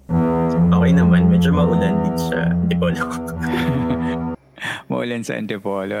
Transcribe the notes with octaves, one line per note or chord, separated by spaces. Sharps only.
E2
F2
E2
F2
E2
E2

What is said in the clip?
Okay naman. Medyo maulan dito sa Antipolo. Maulan sa Antipolo.